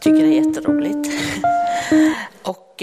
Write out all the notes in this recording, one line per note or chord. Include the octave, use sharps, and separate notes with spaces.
D#4
D4
F5
D#4